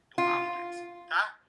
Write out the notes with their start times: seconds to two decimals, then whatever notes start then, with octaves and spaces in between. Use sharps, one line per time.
0.18 F4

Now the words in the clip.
do Hamlet? Tá?